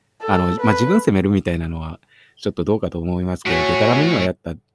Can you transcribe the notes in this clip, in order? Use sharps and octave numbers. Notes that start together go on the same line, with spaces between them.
A4
B4
A2 A3 F#4 C#5 G#5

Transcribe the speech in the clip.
あの、まあ、自分責めるみたいなのは、ちょっとどうかと思いますけど、でたらめにはやった